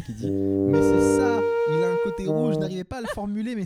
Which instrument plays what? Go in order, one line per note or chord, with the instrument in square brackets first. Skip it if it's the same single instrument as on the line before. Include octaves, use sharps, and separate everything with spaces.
[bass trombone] G2
[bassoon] A#4
[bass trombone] D#3